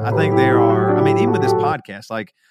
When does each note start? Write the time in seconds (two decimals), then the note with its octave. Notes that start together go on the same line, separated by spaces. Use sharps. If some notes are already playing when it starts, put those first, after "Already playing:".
Already playing: A2
0.12 F#3 G4 B4
0.31 E4 G4
0.41 A2
0.50 E4 G4
0.70 F#3 F#4
0.79 G4
0.88 D4 F#4
0.98 A2 E4 G4
1.27 F#3 F#4 A4
1.40 G4
1.46 F#4 A4
1.56 A2